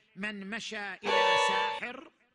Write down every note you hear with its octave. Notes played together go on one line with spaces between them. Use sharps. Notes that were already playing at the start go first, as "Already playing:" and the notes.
A#4 B4 C#5 D5 A5